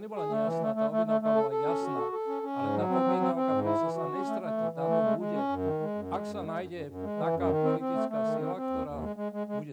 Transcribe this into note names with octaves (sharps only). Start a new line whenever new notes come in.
G#4
A3
E3
A3
A3
A3
A3
A3
A4
A4
C#4
F#4
A4
A4
C#4
C#4
G#2
F#3
C4
F#3
C4
C4
G#2
E4
E3
F#4
C#4
A3
A3
E3
E3
A3
G#3
G#3
C#4
F#2
D#3
G#3
F#2
G#3
F#2
G#3
F#2
F#2
F#2
G#3
E3
F#2
D#3
C4
C4
A3
A3
D#3
C4
C4
D#2
D#2
G#3
G#3
G#3
G#3